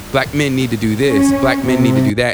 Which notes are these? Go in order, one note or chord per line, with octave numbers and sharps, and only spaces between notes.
C#4
C3